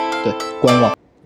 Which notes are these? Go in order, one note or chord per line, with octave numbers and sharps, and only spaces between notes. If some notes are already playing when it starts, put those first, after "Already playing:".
Already playing: C4 E4 A4
F5
E5
C4 E4 A4 D5